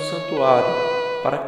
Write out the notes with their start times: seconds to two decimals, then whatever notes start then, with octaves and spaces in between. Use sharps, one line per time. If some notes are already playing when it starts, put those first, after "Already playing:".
Already playing: C#5
0.37 B4